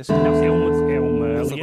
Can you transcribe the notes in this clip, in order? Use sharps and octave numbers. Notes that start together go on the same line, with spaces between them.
E2 D3 A3